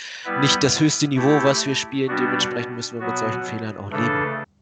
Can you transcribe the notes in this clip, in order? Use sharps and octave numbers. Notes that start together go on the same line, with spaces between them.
G3 B3 E4 B4
A3 E4 G4
B2 G3 B3 D4 F#4
B2 F#3 B3 F#4
C#3 E3 A3 D4 A4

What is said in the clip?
nicht das höchste Niveau, was wir spielen, dementsprechend müssen wir mit solchen Fehlern auch leben.